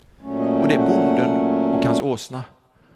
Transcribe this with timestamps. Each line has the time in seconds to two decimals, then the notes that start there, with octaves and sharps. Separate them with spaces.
0.21 A#2 F#3 A3 C#4
0.40 D#5
0.59 G5
0.78 F#5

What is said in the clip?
Och det är bonden och hans åsna.